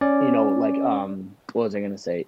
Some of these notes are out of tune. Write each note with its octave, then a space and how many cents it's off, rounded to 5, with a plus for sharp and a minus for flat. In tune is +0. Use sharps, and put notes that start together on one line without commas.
C#4 +5 D5 +0